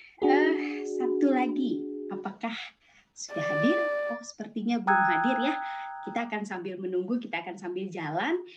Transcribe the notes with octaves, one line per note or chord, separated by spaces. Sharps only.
D4 F#4 G#4
D5
G5 A#5 D#6 E6 F#6 G#6